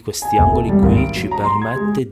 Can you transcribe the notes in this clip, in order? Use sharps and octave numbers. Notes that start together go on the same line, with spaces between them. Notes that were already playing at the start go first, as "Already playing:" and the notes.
G#5
F1
A4
G3
G#1
D7
F#3
A#5
C6
G#6
G#3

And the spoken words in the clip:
questi angoli qui ci permette